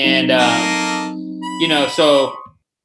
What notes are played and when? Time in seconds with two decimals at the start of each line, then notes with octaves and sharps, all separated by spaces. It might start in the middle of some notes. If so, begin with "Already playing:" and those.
0.04 F#3 C4 D#4
0.39 A#3 A4 D#5
1.43 B5
1.99 C6 C#6 D#6